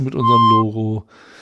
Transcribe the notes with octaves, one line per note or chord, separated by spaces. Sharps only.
C6